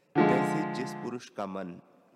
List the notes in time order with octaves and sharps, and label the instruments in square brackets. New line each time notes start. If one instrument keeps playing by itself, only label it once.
[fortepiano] D3 F3 G#3